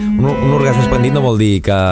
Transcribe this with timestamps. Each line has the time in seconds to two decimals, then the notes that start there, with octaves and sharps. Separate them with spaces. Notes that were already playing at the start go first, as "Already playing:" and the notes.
Already playing: G#3
0.24 B2 A3 C4 B4
0.67 C3 G#3 B3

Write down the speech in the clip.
un, un orgasme expandit no vol dir que